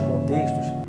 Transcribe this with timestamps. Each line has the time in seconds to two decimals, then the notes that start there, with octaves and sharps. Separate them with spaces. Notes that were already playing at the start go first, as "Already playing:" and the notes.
Already playing: D#2 C#3 E3 C#5 E5
0.32 D#5 F#5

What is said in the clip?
contextos